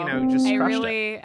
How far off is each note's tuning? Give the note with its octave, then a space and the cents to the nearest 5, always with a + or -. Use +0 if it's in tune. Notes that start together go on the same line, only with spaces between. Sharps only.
C4 -10